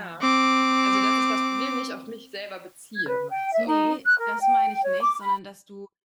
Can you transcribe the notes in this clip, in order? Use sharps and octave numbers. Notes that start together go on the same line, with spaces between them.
C4 D6
G#6
B4
G5
E5
D#4
F#6
A#4
G5
C#5
D6
B5